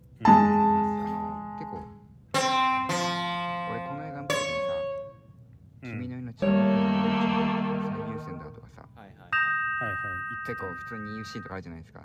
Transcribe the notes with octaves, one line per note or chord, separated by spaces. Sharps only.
G#3 A5
C4
F3
C#5
D#3 G3 A3 A#3 C#5
D#6 G6 A#6 E7 F7